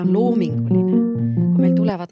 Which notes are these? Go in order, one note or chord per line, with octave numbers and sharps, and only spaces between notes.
F#3
A#3
A#2
F#3
A#3
A#2
F3
C4